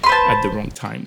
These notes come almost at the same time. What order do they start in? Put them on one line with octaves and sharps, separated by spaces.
C6 B4 C5 A5